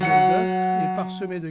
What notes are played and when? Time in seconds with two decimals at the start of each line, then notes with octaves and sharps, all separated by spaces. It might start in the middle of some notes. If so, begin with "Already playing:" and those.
0.01 F#3 F#5 C#7